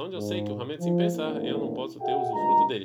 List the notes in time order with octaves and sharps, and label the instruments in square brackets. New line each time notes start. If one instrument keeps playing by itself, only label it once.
[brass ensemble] G#2
F3
E2 A2 A#3 D4 E4
F#4 G#4 A4 E5 F#5 G5
D2 G2 G#3 F4 D#5 A#5